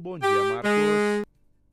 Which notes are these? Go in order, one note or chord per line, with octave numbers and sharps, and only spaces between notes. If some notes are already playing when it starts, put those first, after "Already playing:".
G4
G#3